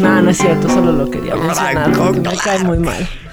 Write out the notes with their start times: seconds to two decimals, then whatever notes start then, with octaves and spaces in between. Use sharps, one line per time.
0.03 C3 G#3 C4 D#4 A4
0.40 D3 G3 G5 C6
0.68 B3 F#4 C5 D#5 G5 A#5
1.59 A#5
1.87 C#3 A#3 D4 F#4 G4